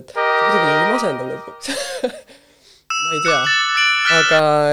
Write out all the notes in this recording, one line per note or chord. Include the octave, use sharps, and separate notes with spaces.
G4 A#4 D#5
E6 E7
D6 E6 F#6 C#7
A6 F#7
E6 A6 D7 F#7
F6 F#6 A6 B6 D7 E7